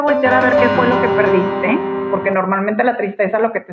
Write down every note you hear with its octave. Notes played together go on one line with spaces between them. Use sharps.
C4 D5
G#2
D#5
C4
D5
G#2
F2
G3
C3
G3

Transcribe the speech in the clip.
voltear a ver qué fue lo que perdiste porque normalmente la tristeza lo que te